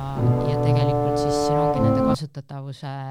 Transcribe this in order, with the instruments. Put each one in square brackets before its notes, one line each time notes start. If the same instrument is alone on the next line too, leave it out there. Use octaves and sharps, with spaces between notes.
[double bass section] B2 [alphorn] D3
[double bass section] A2 [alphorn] C4